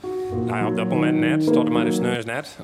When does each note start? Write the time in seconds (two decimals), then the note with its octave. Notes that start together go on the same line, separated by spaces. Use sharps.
0.04 F#4
0.32 A#2
0.61 F#3
0.90 D#3
1.19 D#3
1.47 A#3
1.75 F#3